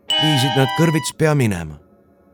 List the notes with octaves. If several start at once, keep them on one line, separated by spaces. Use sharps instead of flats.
D#4 G5 G#5 F#7
B5